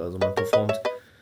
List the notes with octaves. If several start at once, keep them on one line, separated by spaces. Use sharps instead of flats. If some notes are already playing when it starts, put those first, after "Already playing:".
B4 D#5
A#4 C#5
B4 D#5
C#5 E5
B4 D#5